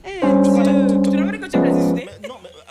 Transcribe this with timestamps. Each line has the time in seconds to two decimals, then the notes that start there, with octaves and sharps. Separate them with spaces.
0.22 G3 C#4 D4 C5
1.54 F3 G#3 B3 C#4 B4